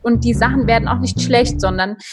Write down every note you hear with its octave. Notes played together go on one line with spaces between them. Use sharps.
D#2 B2
C2 C#3 F#3 A3
B1 D3 G3
F#2
A#2 F3 B3
D#1 C#2 D4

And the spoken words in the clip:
Und die Sachen werden auch nicht schlecht, sondern